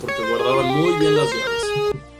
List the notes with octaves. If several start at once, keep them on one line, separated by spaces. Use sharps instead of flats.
C#5
C5
G#4
F4
G4
G#4
G#4
A#4
C5
A#4
G#4